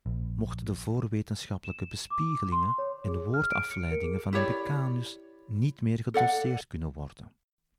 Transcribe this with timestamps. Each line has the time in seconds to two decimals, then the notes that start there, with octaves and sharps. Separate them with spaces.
0.06 A#1
1.64 E7
2.10 D6
2.52 C6
2.78 C#5
3.08 G#4
3.34 F6
3.51 D7
3.71 C#7
3.91 A#4
4.03 G#4
4.33 E4 G4 C#5 D5
6.14 A4 D5 F#5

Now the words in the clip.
mochten de voorwetenschappelijke bespiegelingen en woordafleidingen van een Becanus niet meer gedosseerd kunnen worden.